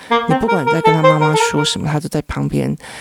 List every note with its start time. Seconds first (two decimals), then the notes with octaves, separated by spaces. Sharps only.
0.11 A#3
0.30 C4
0.48 A#4
0.67 A#4
0.85 A4
1.04 C5
1.21 A#4
1.34 A4
1.40 A#4
1.58 A#4